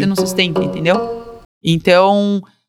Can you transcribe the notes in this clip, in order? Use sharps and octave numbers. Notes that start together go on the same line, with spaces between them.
F#3
F#2
A#3